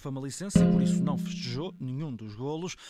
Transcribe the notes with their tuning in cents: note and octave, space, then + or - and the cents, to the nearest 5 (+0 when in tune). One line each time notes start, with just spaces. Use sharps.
F3 +0 G#3 -30